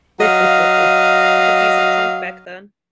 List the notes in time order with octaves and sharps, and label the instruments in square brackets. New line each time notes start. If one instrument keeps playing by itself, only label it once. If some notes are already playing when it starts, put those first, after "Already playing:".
[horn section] F#3 D#5 F5